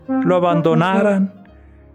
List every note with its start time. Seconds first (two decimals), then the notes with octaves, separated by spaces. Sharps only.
0.08 C4
0.49 D4
0.70 A#3
0.92 A3